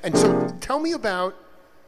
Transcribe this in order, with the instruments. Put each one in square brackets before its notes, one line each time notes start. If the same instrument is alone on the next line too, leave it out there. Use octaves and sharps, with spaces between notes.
[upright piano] C3 F3 A#3 D4 G#4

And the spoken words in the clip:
And so, tell me about